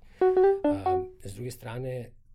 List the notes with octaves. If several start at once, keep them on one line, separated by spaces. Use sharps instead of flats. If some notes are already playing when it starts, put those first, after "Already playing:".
F#4
F#4
G4
D4
F#4